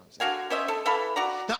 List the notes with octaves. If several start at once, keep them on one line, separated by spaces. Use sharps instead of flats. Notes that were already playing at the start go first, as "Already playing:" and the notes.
D3 F#4 F5 G#5
C#4 C5 D#5 E5
A4
E3 A4 F5 B5
F#4 D5 A#5